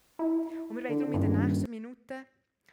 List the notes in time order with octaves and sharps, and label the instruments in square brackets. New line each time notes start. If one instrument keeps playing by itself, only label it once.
[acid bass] E4
[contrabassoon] D3
[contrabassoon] D#1 [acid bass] G2